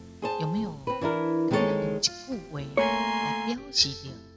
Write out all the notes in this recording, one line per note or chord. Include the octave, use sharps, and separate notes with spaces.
G#4 C5 A5
C4 B4
E3 D4 E4 A#4
D#3 G#3 C4 C#4 A4 C#5
A3 A#3 C#5 G#5 A#5 C6